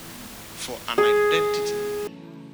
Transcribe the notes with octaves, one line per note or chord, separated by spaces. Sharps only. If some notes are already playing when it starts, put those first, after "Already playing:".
G#4